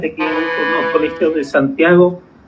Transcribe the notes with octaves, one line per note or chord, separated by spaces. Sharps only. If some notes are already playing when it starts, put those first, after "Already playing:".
F3
E3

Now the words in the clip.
de que en unos colegios de Santiago